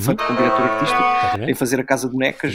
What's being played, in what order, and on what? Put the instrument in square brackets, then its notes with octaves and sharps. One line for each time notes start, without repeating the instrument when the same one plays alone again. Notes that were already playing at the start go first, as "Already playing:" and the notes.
[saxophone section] A#2 A3 D#5
[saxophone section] A2 [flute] C5
[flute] C#6
[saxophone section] B3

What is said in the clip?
Infante uhum. como diretor artístico, em fazer a Casa de Bonecas.